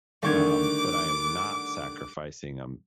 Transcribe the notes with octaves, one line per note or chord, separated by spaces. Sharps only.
D3 D#3 G3 A3 C#6 D6 G#6